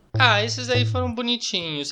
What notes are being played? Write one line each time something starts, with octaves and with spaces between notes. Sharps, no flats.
A2
A2
F#2